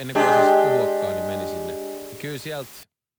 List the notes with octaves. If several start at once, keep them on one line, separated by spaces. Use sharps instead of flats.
G#3 D4 G4